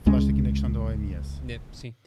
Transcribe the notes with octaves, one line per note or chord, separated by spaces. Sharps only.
C#2 G#3 C#4